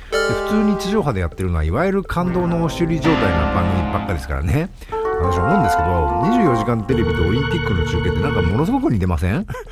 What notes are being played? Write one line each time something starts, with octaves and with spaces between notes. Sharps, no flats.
G#3 G4 A4 D5 F6
A1 C3
G#2 F3 C4 D4
A4
F#4
C4
F5
B3
F#5
A5
F4
A#3
F#4
C4
D2 A#2 A4 A#4 C#6 F#6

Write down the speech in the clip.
で、普通に地上波でやってるのは、いわゆる感動の修理状態な番組ばっかですからね。私思うんですけど、24時間テレビとオリンピックの中継ってなんかものすごく似てません？